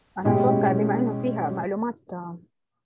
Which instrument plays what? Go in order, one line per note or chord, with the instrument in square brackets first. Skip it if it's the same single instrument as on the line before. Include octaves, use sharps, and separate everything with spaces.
[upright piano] B2 G#3 C#4 E4 G4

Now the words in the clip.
أنا أتوقع بما أنه فيها معلومات